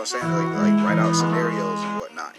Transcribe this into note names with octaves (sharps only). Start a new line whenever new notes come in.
F#4
E3 E4
F#4
G#3 E4
E3 D#4
B3
G#3
A3
G#3